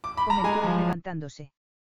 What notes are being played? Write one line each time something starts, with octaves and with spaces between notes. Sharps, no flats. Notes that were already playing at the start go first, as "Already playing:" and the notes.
D6
B5
A#5
G#3 G#5
F3